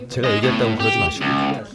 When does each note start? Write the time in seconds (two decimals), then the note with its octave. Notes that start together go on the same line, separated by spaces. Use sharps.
0.24 G#4 D#5
0.43 A2
0.80 G4
1.21 C#2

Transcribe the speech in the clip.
제가 얘기했다고 그러지 마시고